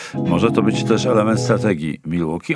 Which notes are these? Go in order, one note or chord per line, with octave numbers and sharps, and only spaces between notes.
C#3 G#3 B3 E4
C#3 G#3 B3 E4
B2 G#3 E4
B2 G#3 E4
B2 B3 G#4